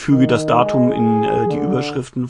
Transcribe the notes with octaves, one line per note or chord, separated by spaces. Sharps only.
D#3
G#3
G#4
D3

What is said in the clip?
füge das Datum in äh, die Überschriften